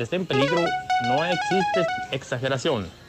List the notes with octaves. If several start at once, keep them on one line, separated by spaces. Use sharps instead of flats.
G#4
C#5
B4
E5
F#5
F#5
F#5
G#5
F#5
G#5
F#5
G#5
E5
F#5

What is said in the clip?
esté en peligro, no existe exageración,